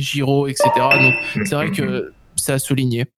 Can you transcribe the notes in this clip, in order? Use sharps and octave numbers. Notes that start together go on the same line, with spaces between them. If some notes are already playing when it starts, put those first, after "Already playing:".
D5 A#5
E7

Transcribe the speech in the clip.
gyros, etc. Donc c'est vrai que c'est à souligner.